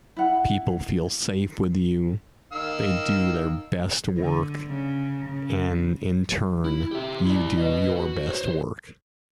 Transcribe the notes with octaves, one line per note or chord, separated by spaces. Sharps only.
E4 F#5
D#3 F5 E6
D3
C#3
C#3
E4
G4 E5
E4 D5
B4 D#5
F#4
C5 C#5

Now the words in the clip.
people feel safe with you, they do their best work, and in turn, you do your best work.